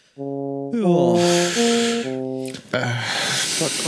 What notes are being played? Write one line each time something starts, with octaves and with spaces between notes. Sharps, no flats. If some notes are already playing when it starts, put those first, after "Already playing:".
C#3
F3
A#3
C3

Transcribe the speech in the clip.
Ja, Suck